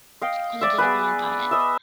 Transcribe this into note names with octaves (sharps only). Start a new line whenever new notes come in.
D#5 F5 G5
D5 E5
B3 G#4 B4
D#5 E5